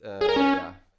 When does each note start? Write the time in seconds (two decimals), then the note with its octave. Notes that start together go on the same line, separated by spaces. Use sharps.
0.21 G#4
0.29 A#4
0.36 C#4